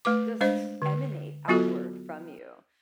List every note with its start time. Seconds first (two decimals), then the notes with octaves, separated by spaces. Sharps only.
0.05 A3 B4 D6
0.41 G#3 D4 C5 D#5
0.82 D3
1.48 F#3 B3 F4 F#4 A4